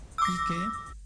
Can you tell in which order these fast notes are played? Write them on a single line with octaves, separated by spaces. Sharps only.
E6 D6 A#6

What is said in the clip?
y que